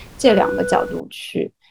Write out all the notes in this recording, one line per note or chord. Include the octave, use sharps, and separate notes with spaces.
B4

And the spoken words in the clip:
这两个角度去